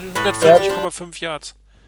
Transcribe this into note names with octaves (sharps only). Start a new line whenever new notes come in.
A2 B4
G3 F4
G4
D4 F4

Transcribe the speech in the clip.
140,5 Yards.